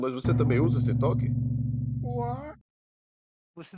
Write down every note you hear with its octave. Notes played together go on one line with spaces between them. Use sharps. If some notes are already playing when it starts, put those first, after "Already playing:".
C#2 A#2 D#3 B3